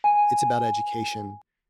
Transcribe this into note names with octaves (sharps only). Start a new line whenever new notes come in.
G#5